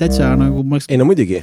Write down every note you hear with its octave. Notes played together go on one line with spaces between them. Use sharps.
C2